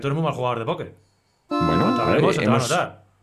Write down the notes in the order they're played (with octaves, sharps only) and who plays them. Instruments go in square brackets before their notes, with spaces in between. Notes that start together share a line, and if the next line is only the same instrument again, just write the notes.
[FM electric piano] D4 [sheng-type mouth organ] F4 E6